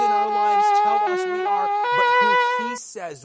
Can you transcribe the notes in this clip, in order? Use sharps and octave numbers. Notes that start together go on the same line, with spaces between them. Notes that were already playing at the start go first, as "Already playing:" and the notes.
Already playing: G#4
G#4
F#4
G#4
B4